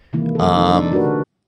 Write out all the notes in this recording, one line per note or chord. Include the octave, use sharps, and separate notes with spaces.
C3 D#3 E3 G#3 A#3 E4
G#3 A4
D#4
D4 D#4 D5
A3 D4 F#4 G4 A#4 B4
D3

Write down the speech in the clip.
um,